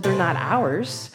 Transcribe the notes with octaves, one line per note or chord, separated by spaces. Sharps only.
A2 C3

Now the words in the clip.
they're not ours.